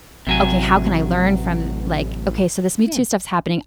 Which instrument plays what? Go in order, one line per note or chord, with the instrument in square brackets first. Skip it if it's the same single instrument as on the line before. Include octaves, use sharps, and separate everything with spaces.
[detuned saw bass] A1 [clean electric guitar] C3 F#3 G#5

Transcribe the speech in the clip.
"Okay, how can I learn from like, okay, so this Me Too stuff's happening.